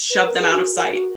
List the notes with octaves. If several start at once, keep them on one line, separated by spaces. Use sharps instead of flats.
B4
A#4
G#4
F#4
A#4
F#4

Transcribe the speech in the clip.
shove them out of sight